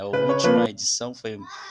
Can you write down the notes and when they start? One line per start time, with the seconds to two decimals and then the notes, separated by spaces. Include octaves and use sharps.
0.13 C#3 B4
0.29 C#5
0.43 F3 A#3 B4